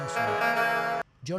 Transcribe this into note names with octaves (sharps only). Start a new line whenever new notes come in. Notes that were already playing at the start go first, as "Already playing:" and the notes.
Already playing: C#3 E3
A#3
G#3
A#3
A#3